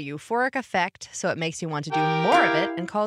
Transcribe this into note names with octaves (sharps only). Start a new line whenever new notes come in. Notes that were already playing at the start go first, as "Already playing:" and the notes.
G4 A#4 G5
E4 F5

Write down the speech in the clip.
euphoric effect, so it makes you want to do more of it and call